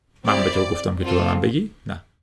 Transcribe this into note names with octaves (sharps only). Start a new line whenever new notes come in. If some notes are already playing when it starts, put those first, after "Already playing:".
C4 E4 G4 D5
C4 F4 A4